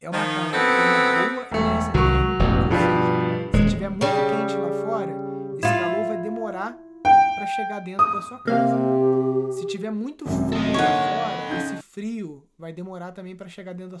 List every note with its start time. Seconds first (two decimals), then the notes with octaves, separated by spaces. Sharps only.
0.12 D#3 F3
0.52 F#2 B3 C4 A4
1.51 E1 A3
1.94 C2 D#3 F#3 C#6
2.39 E1 A1 E2
2.71 G2 B2 F3 G3
3.53 D#1 G#3
4.01 C#3 G3
5.63 E4 F4
7.05 G5
7.99 D#6
8.47 C3 A#3 G4 F5
10.26 G#1 F#2 C3
10.53 A4 D#5
10.74 D3 A#3 D#4 C#5 F#5
11.49 C#3 D#4 G6